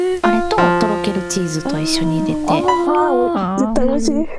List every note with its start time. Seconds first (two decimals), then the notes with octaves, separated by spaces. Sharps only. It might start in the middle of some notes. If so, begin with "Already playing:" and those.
0.24 F4
0.58 F3
2.68 B5